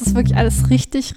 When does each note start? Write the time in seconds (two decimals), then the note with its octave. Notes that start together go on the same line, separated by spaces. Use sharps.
0.06 C2 G3
0.23 C3
0.40 C2
0.58 C3